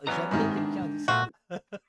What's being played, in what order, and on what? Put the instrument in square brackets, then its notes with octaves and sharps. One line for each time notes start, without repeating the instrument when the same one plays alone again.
[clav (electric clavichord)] E3 B3 C#4 [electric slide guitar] F#3 D5 A#5
[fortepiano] G#2 C3 D#3
[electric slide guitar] D4
[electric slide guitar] A#2 [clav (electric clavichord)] A3 F4 C5 [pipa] F#4